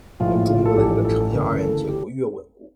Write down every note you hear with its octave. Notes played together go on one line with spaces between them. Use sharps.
A#1 A2 F3 F4
F4
A4
A1 G2 F3 G4
A4
D2 C#3 E3 A#4
A4
G4